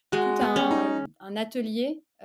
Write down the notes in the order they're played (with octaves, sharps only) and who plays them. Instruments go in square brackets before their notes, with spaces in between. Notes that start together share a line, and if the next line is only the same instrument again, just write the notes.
[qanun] G#3 [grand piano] F#4
[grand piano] B3
[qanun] C#4
[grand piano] D#4